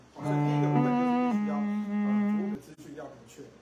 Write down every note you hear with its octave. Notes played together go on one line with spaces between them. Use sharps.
D3
B3
G#3
G#3